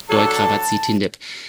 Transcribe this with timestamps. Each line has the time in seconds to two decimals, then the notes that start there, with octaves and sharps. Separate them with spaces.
0.10 F#3 D4 A4 A5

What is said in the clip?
Deucravacitinib.